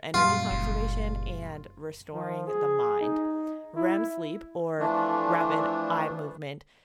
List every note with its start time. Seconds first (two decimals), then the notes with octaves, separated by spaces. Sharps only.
0.14 F#2 A#2 G3 F4
0.51 F#1
2.14 F3
2.47 G#4
3.01 D#4
3.76 E4
4.79 E3 F3 A3 D4